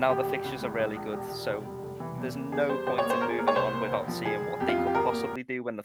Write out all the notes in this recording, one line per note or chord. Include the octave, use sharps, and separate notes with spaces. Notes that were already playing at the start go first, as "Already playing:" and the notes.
Already playing: E1
G#1 G4
G#1
C#2
G#3
A#1
A#1
E1 G4
E1
F1
G3
F1
E3
E2
A#3
E2 G#4
G3 C5
G#1 C5
C#5
A#3
C5
E2 A#4
G#4
A#3 A#4
C#5
C2 C5
A#3
E1
F3
E1 G#4
E1
F2 G4
F4
F2
G4
G#1 A#4
A#3